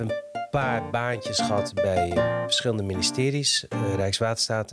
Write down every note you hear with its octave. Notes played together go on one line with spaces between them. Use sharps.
D5
F5
F2 D3 A#3 D4 G5
C5
D5
C3 A#3 D4 F5
D5
D5
F5
F5
A#2 F3 C4 D5
C3 A#3 D4
A#2 G3 D4 C5